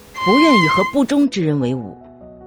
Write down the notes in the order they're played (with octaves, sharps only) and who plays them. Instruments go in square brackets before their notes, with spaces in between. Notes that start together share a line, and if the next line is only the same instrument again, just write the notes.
[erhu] C6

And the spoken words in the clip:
不愿意和不忠之人为伍。”